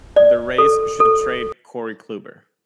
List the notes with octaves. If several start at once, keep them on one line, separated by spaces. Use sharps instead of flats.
D5
A4
A4